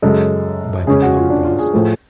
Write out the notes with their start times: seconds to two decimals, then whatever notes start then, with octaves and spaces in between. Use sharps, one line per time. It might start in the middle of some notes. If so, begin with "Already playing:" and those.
0.02 F#2 C#3 G#3 A4
0.87 C#3 G#3 C#4 G#4
1.02 F#4
1.17 F4
1.30 D4
1.45 F4
1.59 G#4
1.73 A2 F3 A3